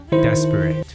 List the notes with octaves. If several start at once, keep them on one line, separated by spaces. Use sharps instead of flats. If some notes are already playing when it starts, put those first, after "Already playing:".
D#3 E4 C5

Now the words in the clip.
desperate.